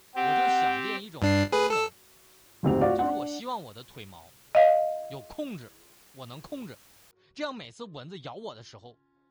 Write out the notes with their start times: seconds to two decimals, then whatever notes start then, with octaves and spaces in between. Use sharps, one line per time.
0.16 C4 G4 F#5
1.22 G2 D4 C7
1.52 G#4 B4
1.70 A4 E6
2.63 F1 D2 G#2 C4 G4 F7
2.81 F4 F#4 D5 F5
2.99 D4 F#5
4.55 D#5 F5